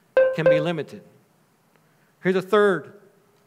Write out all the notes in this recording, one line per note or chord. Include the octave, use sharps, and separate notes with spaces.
C5
C5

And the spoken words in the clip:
can be limited. Here's a third